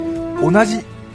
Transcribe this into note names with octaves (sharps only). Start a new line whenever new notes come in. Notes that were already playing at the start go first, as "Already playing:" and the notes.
Already playing: E4
F4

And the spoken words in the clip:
同じ